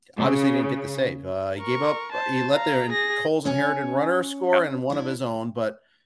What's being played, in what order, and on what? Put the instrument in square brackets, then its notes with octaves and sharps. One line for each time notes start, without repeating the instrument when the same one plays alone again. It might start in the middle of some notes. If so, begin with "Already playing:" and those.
[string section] C#3
[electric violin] A#4 C#6
C5 A5
F5 A#5
G#4 A#6
[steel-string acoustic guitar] C#4 C#5 G#5
D4 E4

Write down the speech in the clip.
obviously didn't get the save. Uh, he gave up. He let the Cole's inherited runner score and one of his own, but